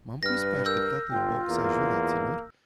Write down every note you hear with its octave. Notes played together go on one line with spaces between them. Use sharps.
G2 B4 F6 A#6
A#4 E6 G6
G1 F4 G5
E2 A#3